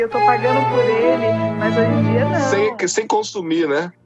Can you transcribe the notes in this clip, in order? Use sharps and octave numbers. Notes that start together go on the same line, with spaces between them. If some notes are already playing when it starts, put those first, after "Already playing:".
B2 G#3 G#4 G#5
A4 A5
B4 B5
E4 E5
A2 E3 G#3
E4 E5
D4 D5
D4 D5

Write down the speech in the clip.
Eu tô pagando por ele, mas hoje em dia não. Sem, sem consumir, né?